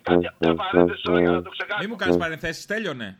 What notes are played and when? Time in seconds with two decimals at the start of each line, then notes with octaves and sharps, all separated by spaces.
0.08 F2
0.41 E2
0.74 F2
1.07 F2
2.06 F2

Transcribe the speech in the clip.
Κάτι, μια παρένθεση τώρα για να το ξεκάσω. Μη μου κάνεις παρενθέσεις, τέλειωνε.